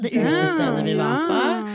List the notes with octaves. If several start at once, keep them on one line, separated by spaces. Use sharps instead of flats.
D#3
C#2
F#4
F#4